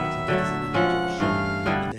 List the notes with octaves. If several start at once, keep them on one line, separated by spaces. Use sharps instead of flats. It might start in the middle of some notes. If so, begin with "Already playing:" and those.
Already playing: D#3 F#3 B3 E5
D3 F#3 A3
F3 G#3 C#4 F#5
G2 E3 A3 F5
D3 G3 B3 E4